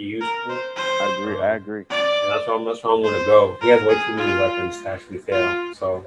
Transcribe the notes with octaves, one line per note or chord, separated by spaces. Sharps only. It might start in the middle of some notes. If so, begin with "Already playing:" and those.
A#4
C5
C5
D5
C5
A#4
G#4
F4
F4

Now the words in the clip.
useful. I agree. Um, I agree. And that's where I'm that's where I'm gonna go. He has way too many weapons to actually fail. So